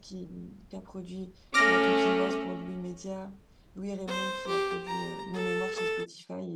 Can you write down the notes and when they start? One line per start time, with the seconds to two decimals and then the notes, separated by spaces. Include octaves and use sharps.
1.54 A3 C#4 D6 F6 A#6
4.07 C5
4.47 G4
4.86 A#5
5.33 A4
5.75 A4